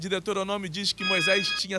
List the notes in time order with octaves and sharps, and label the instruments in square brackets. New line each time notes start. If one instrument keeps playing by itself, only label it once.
[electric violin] D#6 G#6